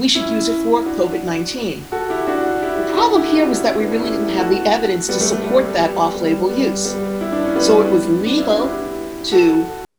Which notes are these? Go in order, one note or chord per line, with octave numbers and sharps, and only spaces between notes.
C#4 E4
D4 F#4
F#4 A4
E4 G4
D4 F#4
E4 G4
F#4 A4
E4 G4
D4 F#4
C#4 E4
C#4 E4
B3 D4
A3 C#4
E4 G4
F#4 A4
G3 B3
A3
A3
G3
A3
G3 B3
G3 B3
G3 B3
G3 B3
E4
D4
C#4
G3 B3
B3 D4
C#4 E4
D4 F#4
E4 G4
F#4 A4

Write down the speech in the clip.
we should use it for COVID 19. The problem here was that we really didn't have the evidence to support that off label use. So, it was legal to